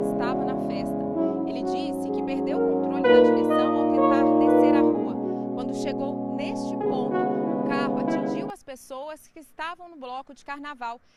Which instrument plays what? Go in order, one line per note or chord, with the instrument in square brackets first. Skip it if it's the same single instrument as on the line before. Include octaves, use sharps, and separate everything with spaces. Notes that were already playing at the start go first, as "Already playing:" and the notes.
Already playing: [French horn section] E2 C#3 G#3
F#4
G#2 F#3 C#4 E4
F#4
G#4
A#4
A#2 A#3 D#4 B4
D#5
C#5
B4
B2 G#3 C#4 G#4
F#4
G#4
D#2 C#3 G#3 B3 G#4
F#4
E4
E4